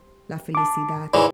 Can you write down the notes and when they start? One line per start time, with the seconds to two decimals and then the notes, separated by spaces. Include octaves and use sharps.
0.55 A5 D6
1.14 G#2 C#3 E3 D5